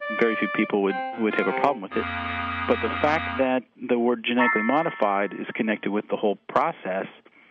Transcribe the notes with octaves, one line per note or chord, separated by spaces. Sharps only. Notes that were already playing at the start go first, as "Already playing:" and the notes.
D5
C4
A#2
F4
C3
F2 A#3 D#6
A#5 C#6 E6 A6 A#6 C7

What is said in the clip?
very few people would would have a problem with it. But the fact that the word genetically modified is connected with the whole process,